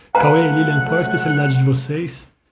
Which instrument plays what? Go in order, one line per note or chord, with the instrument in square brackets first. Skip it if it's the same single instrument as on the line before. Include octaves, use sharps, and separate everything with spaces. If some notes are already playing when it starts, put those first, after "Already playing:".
[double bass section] F#3 A3 [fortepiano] B4 F5 [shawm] F#5 [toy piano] A#5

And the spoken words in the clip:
Cauê e Lilian, qual é a especialidade de vocês